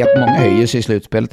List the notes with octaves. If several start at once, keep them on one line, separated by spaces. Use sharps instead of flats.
C#5
F#5
G#5
F4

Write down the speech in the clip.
är att många höjer sig i slutspelet,